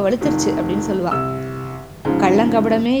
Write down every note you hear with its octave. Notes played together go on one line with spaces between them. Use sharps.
F1 D#3
C2 E6
G#2 C#3 F3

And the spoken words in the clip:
வலுத்துருச்சு அப்படின்னு சொல்லுவாள் கள்ளங்கபடமே